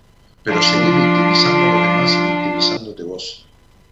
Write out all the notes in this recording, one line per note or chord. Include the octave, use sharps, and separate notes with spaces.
F3 D4 F4